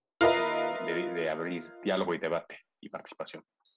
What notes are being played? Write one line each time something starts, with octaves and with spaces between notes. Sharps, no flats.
F4 A#4 B4 D#5 E5 A#5